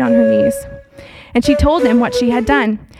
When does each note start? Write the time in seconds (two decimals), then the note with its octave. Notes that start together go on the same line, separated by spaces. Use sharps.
0.05 C#5
1.45 D5
1.79 B4
2.14 B4
2.31 A4
2.49 G#4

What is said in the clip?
on her knees. And she told him what she had done.